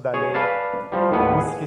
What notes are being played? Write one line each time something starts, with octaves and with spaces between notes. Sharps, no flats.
G#4 C#5
B4 D5 F5 A5
F3 G3
D#2 A2 B3 B4 F#5
G#4